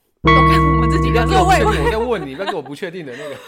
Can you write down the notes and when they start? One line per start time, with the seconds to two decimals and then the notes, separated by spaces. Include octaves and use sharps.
0.24 C2 D#3 E4 A#4 C#6 B6